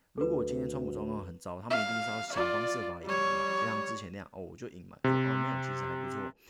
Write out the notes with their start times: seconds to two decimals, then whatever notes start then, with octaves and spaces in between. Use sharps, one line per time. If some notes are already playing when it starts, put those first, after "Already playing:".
0.18 D2 A4 B4
1.70 F5
2.32 F4 D5
3.04 G3 C#5
5.04 C3